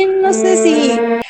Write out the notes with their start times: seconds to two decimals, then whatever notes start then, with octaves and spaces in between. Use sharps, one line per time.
0.24 A3
0.72 A#3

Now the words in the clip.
no sé si